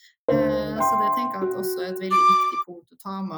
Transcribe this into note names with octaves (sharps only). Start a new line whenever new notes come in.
D2 C5
E5 G5 C6
F#4
D6